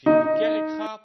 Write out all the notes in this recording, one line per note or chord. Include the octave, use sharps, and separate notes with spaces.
D#4